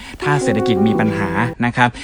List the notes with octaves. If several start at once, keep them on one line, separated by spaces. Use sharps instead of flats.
F#4
C4
F#4
G3
E3